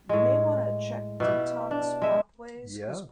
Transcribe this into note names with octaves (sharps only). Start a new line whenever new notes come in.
A2 G#3
B2 E4 G4
D4
G#3 E5